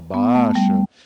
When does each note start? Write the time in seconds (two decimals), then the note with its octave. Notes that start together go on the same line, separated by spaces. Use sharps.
0.14 B3
0.35 A3
0.55 G3